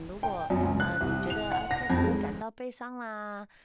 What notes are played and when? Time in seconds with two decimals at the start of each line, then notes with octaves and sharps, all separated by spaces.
0.23 G5
0.50 F#2
0.63 C#2
0.80 F#6
1.01 C2
1.30 F7
1.52 F#5
1.71 A#6
1.90 F2
2.04 G#3